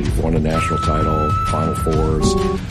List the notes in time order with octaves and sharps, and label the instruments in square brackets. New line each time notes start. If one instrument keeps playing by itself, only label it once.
[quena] E6
[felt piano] F#3 G3 [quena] C#6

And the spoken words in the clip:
You've won a national title, Final Fours,